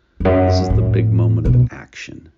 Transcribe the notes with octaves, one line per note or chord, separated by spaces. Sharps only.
E2
F#2
A2
B2